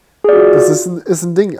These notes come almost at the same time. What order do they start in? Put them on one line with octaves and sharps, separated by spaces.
G#4 D5 F#4 F4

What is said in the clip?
das ist ein, ist ein Ding.